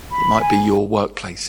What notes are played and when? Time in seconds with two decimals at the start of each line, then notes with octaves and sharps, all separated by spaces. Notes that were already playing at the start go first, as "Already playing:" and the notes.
0.11 B5
0.39 G#5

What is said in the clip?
It might be your workplace.